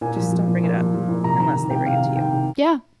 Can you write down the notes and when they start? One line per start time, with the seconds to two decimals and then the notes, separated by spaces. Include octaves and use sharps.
0.01 A#2 G#5
0.16 F3
0.32 F3
0.48 A#2
0.64 A#2
0.78 F3
0.94 F3
1.09 A#2
1.24 C3 A#5
1.40 D#3 A#5
1.56 D#3
1.70 C3 G5
1.86 C3 F5
2.01 D#3
2.17 D#3 G5
2.32 C3